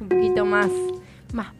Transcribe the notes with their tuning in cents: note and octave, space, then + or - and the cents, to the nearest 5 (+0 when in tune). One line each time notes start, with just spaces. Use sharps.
F#4 -20